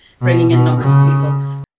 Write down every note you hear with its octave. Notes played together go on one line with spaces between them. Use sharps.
B2
B2
C#3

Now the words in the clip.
bringing in numbers of people,